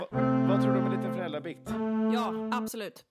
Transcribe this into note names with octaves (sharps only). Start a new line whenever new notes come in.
C3 A3 C4
A3